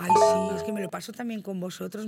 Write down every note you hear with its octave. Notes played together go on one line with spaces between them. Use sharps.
A5
G#4
E5